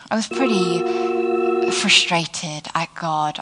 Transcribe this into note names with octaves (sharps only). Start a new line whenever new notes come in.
A#3 F4 F#4 E6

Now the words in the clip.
I was pretty frustrated at God.